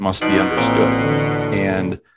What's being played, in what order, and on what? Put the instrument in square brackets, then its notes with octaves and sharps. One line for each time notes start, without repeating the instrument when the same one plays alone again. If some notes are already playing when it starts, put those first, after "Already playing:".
[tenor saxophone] B2 [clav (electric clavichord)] F3 D5 [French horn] D#4
[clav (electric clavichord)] A1 A#2 G5 [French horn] C4
[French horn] D3